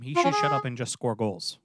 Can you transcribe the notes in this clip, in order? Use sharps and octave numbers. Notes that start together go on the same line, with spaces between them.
F4
C#4
G#4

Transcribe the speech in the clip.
He should shut up and just score goals.